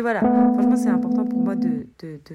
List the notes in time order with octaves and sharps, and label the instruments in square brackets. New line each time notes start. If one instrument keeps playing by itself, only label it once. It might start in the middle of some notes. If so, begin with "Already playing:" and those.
[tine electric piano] A3 B3